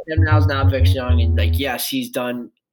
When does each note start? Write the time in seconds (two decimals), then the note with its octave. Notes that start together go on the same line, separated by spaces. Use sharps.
0.17 F#2
0.31 G#2
0.40 F#2
0.62 F#2
0.80 E2
0.86 F#2
1.09 E2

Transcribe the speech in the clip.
Sam Howell's not Vince Young, and like yes, he's done